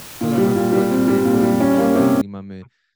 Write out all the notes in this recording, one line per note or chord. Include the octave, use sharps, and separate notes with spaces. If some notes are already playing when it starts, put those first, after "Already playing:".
A#2
G3
A#2
G3
C4
G3
A#2
G3
C#4
A#3
C3